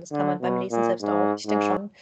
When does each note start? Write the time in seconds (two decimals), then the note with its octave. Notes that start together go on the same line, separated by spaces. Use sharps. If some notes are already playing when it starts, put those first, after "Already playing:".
0.11 D3
0.41 B2
0.71 A#2
1.01 G#2
1.46 G#2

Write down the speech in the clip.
Das kann man beim Lesen selbst auch. Ich denke schon.